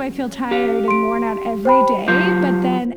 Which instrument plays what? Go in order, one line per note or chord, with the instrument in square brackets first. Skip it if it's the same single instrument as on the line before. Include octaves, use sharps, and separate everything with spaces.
[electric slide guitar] G4 F5
[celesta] C6 D7
C5 G5 B5
[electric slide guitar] F#3 F4 G4 [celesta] G6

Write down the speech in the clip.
I feel tired and worn out every day, but then